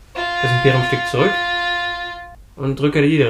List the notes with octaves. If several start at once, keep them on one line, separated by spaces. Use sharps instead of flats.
F4
F4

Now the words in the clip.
Das Imperium steckt zurück. Und Rückkehr der Jedi.